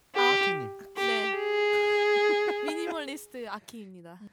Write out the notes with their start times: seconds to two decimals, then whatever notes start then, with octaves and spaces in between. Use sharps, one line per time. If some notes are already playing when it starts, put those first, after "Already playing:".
0.15 G4
0.97 G4
1.38 G#4